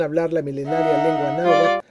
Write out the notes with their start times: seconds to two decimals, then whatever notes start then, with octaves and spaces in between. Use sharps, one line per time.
0.68 D#4 E5 F#5
1.44 G3 F4 D5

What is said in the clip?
hablar la milenaria lengua náhuatl,